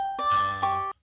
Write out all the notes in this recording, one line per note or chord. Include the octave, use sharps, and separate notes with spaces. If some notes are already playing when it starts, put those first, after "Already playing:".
Already playing: G5
D5
G4 C#6